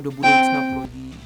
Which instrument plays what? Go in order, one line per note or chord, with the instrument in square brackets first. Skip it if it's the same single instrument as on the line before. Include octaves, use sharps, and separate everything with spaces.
[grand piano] C4 [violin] G5